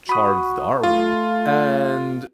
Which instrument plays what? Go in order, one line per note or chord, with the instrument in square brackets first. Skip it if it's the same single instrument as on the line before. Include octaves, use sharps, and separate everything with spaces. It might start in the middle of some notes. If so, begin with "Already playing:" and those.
[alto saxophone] F#4 [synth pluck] B5 D#6 [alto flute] C#6
[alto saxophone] A3 [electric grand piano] F4 [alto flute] F5